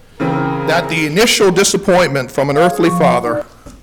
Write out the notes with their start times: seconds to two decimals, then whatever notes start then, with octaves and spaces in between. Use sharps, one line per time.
0.20 C#3 E3 C4 G#4 A#4
2.49 C#5 F5
2.69 G#4
2.84 F3 C#6
2.99 F#5
3.23 D#4 D5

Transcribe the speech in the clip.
that the initial disappointment from an earthly father